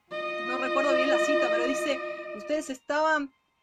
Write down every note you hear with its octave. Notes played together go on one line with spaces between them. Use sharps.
F4 D#5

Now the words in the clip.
no recuerdo bien la cita, pero dice, ustedes estaban